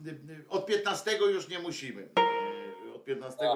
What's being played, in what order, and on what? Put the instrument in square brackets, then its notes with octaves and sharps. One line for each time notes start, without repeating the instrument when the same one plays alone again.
[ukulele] A#4